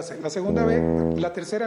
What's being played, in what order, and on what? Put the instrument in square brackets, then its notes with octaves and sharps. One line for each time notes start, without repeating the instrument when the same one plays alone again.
[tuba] E2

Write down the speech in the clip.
hacer. La segunda vez, la tercera